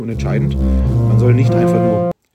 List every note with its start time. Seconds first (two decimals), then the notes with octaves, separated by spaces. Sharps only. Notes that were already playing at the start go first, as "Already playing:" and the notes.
0.13 C#2
0.55 C2
0.90 A#2
1.46 F3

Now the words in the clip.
und entscheidend. Man soll nicht einfach nur